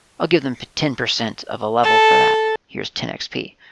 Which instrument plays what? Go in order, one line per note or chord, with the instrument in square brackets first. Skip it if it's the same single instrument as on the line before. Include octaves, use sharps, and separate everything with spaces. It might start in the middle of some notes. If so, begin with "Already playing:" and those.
[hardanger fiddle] A4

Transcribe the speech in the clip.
I'll give them 10% of a level for that. Here's 10 XP.